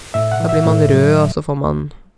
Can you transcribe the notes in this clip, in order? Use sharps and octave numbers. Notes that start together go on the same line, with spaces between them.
A2 E5
F#5
E3
E5
A2
F#3